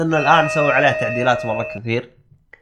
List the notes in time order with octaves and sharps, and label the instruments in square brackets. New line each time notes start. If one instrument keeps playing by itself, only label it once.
[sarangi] D#5 [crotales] D#7 E7